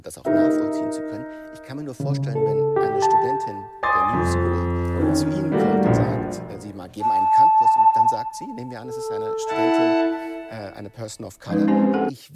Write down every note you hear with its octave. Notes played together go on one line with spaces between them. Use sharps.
D#4 A#4 E5
C#3
A4
G4
A5
G#5 C6 D6 D#6 A6
F2
D#3 C#4
G3 A3 A#3 F#4
A#1 F3
A5
A4
E4 F#5 A5
F3 G#3 C#4 D#4 B4
G#3 C4 C#4 G4 C5 G#5
G#4 A4 F#5